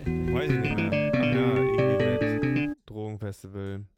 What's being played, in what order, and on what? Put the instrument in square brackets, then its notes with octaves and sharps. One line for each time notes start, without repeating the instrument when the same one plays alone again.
[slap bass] E2 [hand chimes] F#4
[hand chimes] F#4
[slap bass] C3 [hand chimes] C4
[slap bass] D3
[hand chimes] A3
[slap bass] E3
[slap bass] D3 [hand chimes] D5
[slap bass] C3 [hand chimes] B3
[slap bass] D3
[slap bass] C3 [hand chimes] G4
[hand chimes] G4
[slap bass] C3 [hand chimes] D5
[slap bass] B2 [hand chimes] A4
[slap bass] A2 [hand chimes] D4
[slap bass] C3 [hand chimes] D4
[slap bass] D3